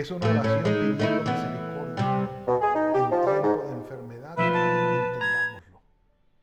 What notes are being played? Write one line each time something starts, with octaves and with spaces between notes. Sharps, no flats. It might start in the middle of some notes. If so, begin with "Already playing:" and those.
A2 A3
A2 C#4
G#3 D#4
A3 D#4 E4
E3 B3
C3 G3
B2
G#4
D#4
G4
F3
G3
G#2
B1 F3 F4 B4 E5
A5
A#5 G#6